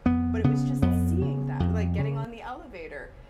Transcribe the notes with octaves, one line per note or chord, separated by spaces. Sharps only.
F2 B3
C#3 B3
F2 B3
C#3
F2
C#3